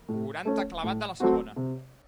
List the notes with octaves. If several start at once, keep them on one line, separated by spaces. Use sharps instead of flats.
A2
A3 C#4
A2
F#3 A3 C4 F#4
C3